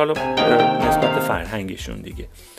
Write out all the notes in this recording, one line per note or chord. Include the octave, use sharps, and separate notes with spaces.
C3 G#5
D#3 A#3 D#4 G5
C3 G5
D#3 A#3 D#4
C3 F5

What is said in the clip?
حالا نسبت به فرهنگشون دیگه.